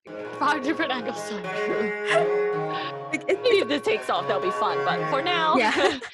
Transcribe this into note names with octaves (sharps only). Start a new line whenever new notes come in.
G#2
B2
A#2
G#2
A#2
G#2
A#2
G#3
F#3
G#3
G#3
D#3
F3
F#3
D#3
B2
C#3
A#2
B2
C#3
B2
C#3
F3
D#3
C#3
F3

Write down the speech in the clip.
do it. five different angles so true Like it, maybe if this takes off that'll be fun but for now Yeah.